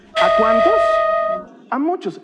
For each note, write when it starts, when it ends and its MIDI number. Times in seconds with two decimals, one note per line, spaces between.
0.17 1.41 75
0.17 1.34 76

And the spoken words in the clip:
¿a cuántos? A muchos.